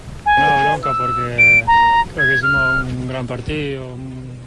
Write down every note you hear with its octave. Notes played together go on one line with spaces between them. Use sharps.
G#5
E6
D7
A#5
G#6
F6